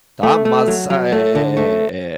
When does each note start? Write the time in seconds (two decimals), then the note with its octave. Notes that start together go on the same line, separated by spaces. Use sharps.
0.23 A3
0.45 A3
0.67 F#3
0.90 F#3
1.12 A3
1.35 D3
1.57 A3